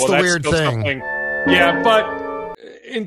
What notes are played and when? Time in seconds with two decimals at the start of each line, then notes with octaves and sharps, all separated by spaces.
0.99 D2 A5
1.45 F2 C#4 A#4
1.93 G#3 A4 D6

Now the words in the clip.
well, the that's weird thing. Something. Yeah, but in